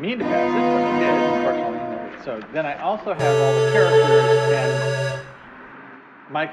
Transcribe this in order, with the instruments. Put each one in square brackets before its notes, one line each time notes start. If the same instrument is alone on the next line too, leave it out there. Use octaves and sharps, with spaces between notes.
[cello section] D#3 B3 D#4 F4
[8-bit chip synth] C3 C#5 [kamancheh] A4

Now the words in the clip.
mean to pass it, but I did, unfortunately. Nobody, so then I also have all the characters, and Mike